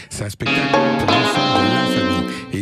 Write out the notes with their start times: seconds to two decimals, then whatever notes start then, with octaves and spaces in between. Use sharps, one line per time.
0.46 F1 C#3
0.73 D#2 C#5 A5
1.08 F1 G#3 E4 F4
1.35 G2 C4
1.55 B1 G5